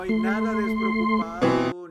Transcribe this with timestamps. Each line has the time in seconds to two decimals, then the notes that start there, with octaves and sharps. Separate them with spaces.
0.09 A3 C6
1.42 B2 E3 C4